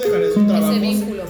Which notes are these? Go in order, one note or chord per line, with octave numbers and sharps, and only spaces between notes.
G#4
G#3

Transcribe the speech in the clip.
dejarías un trabajo. vínculo,